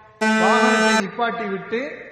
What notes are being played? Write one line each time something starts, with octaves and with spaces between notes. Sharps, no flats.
A3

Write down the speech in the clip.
வாகனத்தை நிப்பாட்டி விட்டு